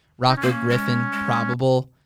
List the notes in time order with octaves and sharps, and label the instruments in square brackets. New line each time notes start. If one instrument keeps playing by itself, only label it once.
[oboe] D#4
C#4
[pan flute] A#3 [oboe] C4
[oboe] C#4
[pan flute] G#3
G#3